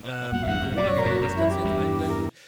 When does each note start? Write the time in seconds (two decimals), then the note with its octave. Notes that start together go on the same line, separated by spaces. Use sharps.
0.10 F#5
0.32 F#2 A#2 F#5
0.43 E5
0.47 E2 G2 F#5
0.62 F#2
0.72 G2
0.77 F#2 A#2 D5
0.88 C#5
0.96 B2 A#4
1.06 F#2 A#2 F#4
1.21 F#2
1.36 E4
1.50 G4
1.65 E2 G2
2.10 A#4